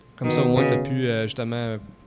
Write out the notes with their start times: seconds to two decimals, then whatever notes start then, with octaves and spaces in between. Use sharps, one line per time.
0.24 B2 D#3
0.57 C#3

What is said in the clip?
comme ça au moins tu as pu justement,